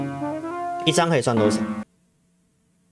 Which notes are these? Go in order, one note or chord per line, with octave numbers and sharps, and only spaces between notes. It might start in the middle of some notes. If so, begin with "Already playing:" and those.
Already playing: C#3
D4
D#4
E4
F4
G#2
A2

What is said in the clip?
一张可以赚多少？